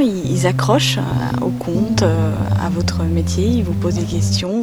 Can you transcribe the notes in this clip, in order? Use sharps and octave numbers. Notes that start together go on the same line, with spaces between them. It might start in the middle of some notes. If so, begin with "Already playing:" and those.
C3 C4
B2 B3
B2 B3
A2 A3
G#2 G#3
G#2 G#3
G2 G3
F#2 F#3
F2 F3
E3
F3
F#3
G2 G3
G#2 G#3
G2 G3